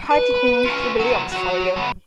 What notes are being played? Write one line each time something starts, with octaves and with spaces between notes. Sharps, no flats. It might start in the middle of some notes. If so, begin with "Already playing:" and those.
B4
C#4 F4
C2 F#3
F#4 C#5
D3 B3